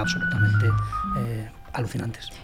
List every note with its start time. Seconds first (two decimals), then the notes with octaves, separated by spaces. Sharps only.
0.04 F3 F#6
0.21 F#6
0.38 G#2 F#6
0.54 F6
0.70 A1 D6
0.92 D#6
1.04 G3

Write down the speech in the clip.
absolutamente eh, alucinantes.